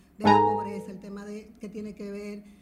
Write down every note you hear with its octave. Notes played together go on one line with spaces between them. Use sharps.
G#2 G#3 A4 B4 G#5 A#5